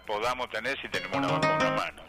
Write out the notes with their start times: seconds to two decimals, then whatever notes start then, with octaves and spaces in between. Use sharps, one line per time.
0.94 C#5
1.13 C#3
1.28 D#3
1.42 D#4
1.60 C4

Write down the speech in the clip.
podamos tener si tenemos una vacuna a mano.